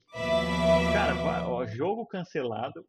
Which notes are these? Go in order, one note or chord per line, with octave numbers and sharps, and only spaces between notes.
D#2 B2 F3 B4 E5 D6